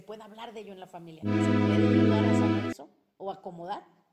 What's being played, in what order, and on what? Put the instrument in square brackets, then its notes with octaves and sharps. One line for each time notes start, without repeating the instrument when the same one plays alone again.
[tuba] G#2 [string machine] B3 E4